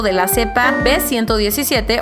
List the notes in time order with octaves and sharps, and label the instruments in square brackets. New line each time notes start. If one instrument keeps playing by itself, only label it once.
[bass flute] G4 [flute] G5
[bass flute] A#3 [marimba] B3 C#5 A#5 [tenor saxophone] D4 [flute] A#6